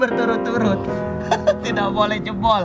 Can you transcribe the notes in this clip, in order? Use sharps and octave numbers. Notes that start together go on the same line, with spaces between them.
G3 C4 F4 A#4
E2 B2 G#3 B3
C2 C3 F3 A#3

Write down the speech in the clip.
berturut-turut. Tidak boleh jebol.